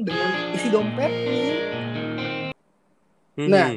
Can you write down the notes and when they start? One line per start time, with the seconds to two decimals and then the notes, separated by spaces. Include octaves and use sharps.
0.10 F3 G#4
0.34 D4
0.56 G#3
0.80 A#2
1.02 F3 A#4
1.26 D4
1.49 G#3
1.72 A#2
1.95 D#3
2.18 C4